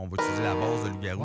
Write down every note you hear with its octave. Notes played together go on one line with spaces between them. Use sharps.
B2 D#3 A#4 B4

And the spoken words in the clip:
On va utiliser la base de loup-garou.